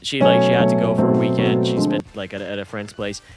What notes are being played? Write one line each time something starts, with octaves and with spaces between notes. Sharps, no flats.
B2 F#3 A3 C#4
B2 F#3 A3
B2 F#3 A3 C4
B2 F#3 A3
D3 F3 G#3